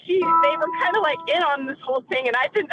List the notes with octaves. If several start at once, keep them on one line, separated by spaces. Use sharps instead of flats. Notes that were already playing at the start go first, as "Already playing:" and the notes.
E4 E5